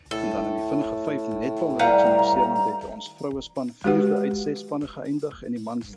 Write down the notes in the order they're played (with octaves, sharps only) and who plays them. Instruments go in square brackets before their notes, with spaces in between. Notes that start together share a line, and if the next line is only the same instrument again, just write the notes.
[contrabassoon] A2 [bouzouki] A4
[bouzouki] G3 [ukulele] B4 F5 F#5 [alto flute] A#5
[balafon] G#3 F#4 G4 B4 F#5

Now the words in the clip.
En dan in die vinnige 5 netbalreeks in Nieu-Seeland het ons vroue span 4de uit 6 spanne geëindig en die mans